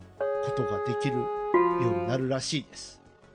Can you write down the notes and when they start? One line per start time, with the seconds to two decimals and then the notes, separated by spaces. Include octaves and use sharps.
0.21 G#4 C#5
1.54 F3 F4 F#4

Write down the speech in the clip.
ことができるようになるらしいです。